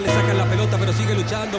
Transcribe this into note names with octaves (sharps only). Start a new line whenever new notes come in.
A2 F4 B4 D#5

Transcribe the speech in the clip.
Le sacan la pelota. Pero sigue luchando.